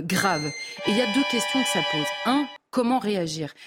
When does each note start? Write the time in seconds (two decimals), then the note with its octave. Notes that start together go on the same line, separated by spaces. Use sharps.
0.13 C7
0.79 D5 G5 G#5 B5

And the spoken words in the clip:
grave. Et il y a deux questions que ça pose. Un, comment réagir?